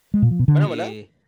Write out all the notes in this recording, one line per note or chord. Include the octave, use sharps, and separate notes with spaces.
G#3
A#2
F3
B2
D3